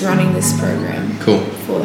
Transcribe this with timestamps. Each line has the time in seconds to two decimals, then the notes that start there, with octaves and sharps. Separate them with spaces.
0.08 D#3 A#3 C#4 G#4
0.26 G#2
0.42 D#3 A#3 C#4 G#4
0.59 F#3
0.75 B3 D#4 G#4
0.92 F#3